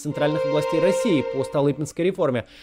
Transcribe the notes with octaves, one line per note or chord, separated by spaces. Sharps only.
A#4 C5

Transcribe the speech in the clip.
центральных областей России по Столыпинской реформе,